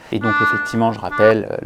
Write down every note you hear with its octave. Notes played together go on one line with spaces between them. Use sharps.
D4
D4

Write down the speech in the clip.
Et donc, effectivement, je rappelle